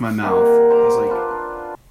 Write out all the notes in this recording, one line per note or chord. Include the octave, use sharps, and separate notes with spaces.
C3 D#3 A#3 F#5
C5 A#5 D6
D4 F4 B4 D5
D4